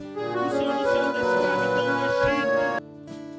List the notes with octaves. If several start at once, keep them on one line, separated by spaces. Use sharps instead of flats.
A#2 G#4
F#4
C#4 G#4
G#4
A#2 B4
F#3
A#2
C#4
A#2 C#5
A#3